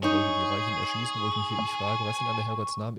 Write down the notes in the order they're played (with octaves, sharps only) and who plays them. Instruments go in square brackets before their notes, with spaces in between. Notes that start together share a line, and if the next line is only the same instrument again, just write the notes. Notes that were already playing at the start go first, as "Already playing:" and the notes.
[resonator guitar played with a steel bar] D#4 C#5 [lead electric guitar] G#4 [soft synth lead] C#6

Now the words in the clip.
man sollte die Reichen erschießen, wo ich mich wirklich frage, was in aller Herrgottsnamen